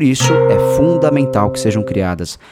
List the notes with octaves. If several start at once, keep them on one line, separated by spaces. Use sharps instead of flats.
C3 A#4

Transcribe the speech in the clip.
isso, é fundamental que sejam criadas